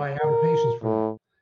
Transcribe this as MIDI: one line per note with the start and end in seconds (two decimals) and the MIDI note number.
0.20 0.74 70
0.83 1.10 45